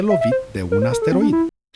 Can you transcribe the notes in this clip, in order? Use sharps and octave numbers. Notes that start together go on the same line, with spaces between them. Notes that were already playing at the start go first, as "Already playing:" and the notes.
E5
E5
C5
A#4
C5
A#4
A4
C4
D4
E4